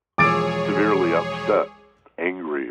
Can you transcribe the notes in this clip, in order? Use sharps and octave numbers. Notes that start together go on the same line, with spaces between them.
E1 F3 G#4 C#5 D6 E6 A6 D7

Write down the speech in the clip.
severely upset, angry,